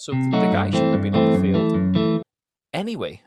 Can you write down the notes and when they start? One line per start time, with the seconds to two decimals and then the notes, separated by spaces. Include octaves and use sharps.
0.12 C3
0.33 F#3 A3 D#4 F#4
0.52 G2
0.73 E3 A3 C4
0.94 G2
1.14 E3 A3 C4
1.34 F#2
1.54 E3 A3
1.74 F#2
1.95 E3 A3